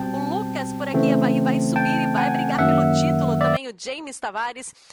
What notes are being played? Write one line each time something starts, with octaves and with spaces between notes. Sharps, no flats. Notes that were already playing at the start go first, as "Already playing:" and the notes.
Already playing: B2 G3 C4 G5 A5
C#3 E3 A3 C4
G5 A5
F#5 G#5
F#2 D#3 F#3 A#3 E5 F#5
D5 E5